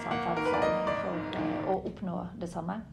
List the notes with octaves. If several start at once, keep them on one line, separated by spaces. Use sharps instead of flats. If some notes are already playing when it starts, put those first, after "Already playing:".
Already playing: G#1 A#3
A#3 F#5
D#3 A#4
B4
D5
A#3 D#5
G#1 D5
G#2
D#3